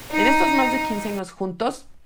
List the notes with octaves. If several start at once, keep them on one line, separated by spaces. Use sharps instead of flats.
D#4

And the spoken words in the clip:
En estos más de 15 años juntos,